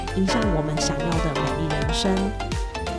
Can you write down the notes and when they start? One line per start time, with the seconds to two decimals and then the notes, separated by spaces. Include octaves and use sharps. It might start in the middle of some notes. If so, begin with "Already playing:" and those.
0.28 D3 F#3 A3 D4
0.81 C#4
1.00 A#3
1.18 A3
1.35 C3 E3 G3 A3
1.71 A3
1.89 A#3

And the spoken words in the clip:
影响我们想要的美丽人生。